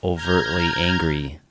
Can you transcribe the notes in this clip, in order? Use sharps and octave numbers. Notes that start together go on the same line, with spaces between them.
A#5 F6 G6 G#6